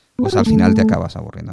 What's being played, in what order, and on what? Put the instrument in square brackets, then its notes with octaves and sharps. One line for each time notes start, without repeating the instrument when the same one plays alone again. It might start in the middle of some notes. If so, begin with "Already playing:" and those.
[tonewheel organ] B3
G4
F#4
A#3
A3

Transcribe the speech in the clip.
pues al final te acabas aburriendo.